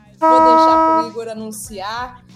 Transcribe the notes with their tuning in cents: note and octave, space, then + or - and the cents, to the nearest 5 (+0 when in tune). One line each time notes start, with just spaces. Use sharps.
E4 -45